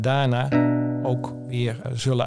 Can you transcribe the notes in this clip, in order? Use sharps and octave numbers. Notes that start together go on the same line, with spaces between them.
B2 D4 E5 A#5